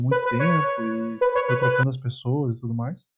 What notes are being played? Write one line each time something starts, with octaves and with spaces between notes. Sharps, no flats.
B4
B4
C#5
B4
C#5
B4
B4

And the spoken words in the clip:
muito tempo e foi trocando as pessoas e tudo mais.